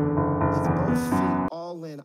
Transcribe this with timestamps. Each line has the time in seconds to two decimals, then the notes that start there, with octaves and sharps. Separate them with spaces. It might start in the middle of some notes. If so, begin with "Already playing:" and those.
Already playing: F#1 E2 D3
0.17 F#1
0.41 F#1
0.65 E2
0.88 B3
1.12 F#2